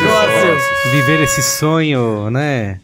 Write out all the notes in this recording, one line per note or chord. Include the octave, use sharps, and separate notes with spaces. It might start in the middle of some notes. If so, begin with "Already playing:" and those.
Already playing: B4
C#5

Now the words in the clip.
negócio. Viver esse sonho, né?